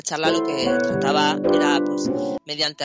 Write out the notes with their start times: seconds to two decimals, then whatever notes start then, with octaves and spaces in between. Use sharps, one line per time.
0.25 E4 F#4 A4 C5
0.63 B3 C#5 F#5
0.90 D3 G3
1.44 D4 F4 G4 B4 C5 D5
2.05 A#3 C4 C#4 F#4